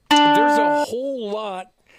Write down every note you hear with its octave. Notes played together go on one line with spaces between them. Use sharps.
D4